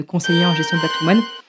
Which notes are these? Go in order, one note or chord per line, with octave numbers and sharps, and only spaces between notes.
A#4 G6
C6 F#6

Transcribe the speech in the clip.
conseillers en gestion de patrimoine